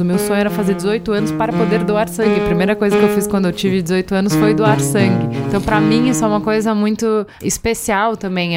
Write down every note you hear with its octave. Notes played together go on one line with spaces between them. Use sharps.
G#3
F3
D#3
F3
G#3
G#3
D#3
C#3
A#2
C#3
D#3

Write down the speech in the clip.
O meu sonho era fazer 18 anos para poder doar sangue. A primeira coisa que eu fiz quando eu tive 18 anos foi doar sangue. Então, para mim, isso é uma coisa coisa muito especial também.